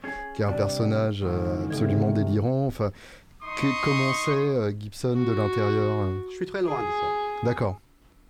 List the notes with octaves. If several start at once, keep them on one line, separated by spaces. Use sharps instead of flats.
C#4 G#4
C3 G3 D4 D5
G#1 C#3 E3
E2 C3 A4 D5
D#4 C6 C#6 D#6
F#4
G#4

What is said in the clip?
qui est un personnage absolument délirant. Enfin, que- comment c'est Gibson de l'intérieur? Je suis très loin de ça. D'accord.